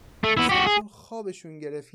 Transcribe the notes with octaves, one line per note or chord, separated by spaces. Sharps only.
A3
B3 E4
F#4 G4
G#4